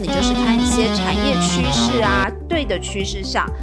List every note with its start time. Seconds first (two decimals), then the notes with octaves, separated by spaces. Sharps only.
0.09 C#4
0.20 B3
0.35 B3
0.45 A#3
0.58 B3
0.71 B3
0.84 G#3
0.98 F#3
1.15 G#3
1.32 F3
1.49 F3
1.63 C#3
1.75 A#2
1.88 B2
2.02 B2